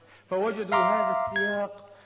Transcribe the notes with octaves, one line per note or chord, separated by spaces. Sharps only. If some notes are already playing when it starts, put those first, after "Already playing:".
E5 F5 A#5 C6 D6
G#6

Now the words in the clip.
فوجدوا هذا السياق